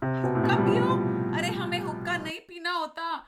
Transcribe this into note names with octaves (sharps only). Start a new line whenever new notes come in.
C3
B2
A2
B2
G3
F3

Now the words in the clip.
हुक्का पियो? अरे हमें हुक्का नहीं पीना होता।